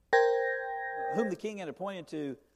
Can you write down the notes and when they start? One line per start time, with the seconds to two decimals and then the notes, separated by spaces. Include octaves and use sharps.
0.13 A#4 C5 G5 G6 G#6 A#6